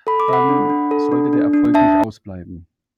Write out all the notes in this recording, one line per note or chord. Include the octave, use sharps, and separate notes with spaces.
A4 B5
D6
A4 F#5 B5
D4
D4
A4
D4
D4
D4
D4 E5 A5